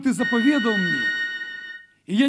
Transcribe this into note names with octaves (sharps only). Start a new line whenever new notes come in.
F#6 A#6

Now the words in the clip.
ты заповедал мне. И я